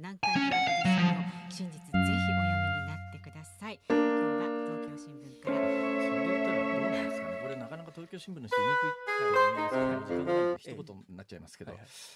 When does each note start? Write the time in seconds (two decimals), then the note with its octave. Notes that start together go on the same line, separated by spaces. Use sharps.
0.23 G#5
0.36 C#4
0.52 F#5
0.67 F5
0.85 F#3
0.98 F3
1.94 F#2 F5
3.90 A#3 D4
5.47 A3 C#4 C5 C#5 E5
8.52 B4
9.07 G#4
9.34 C5
9.57 D#4
9.72 C3
10.10 F2
10.27 F3